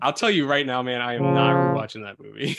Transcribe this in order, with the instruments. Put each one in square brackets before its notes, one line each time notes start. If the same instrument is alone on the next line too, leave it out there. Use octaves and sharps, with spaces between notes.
[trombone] C#3 [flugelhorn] F3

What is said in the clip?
I'll tell you right now, man, I am not rewatching that movie.